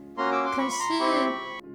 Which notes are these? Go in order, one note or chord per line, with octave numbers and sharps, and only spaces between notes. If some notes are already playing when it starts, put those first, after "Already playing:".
A#3 C#4 F#4 A#5 C6
D6 E6
C6 D6
B5 C#6
B5
A#5 C6
C4 E4 G4 B5 C#6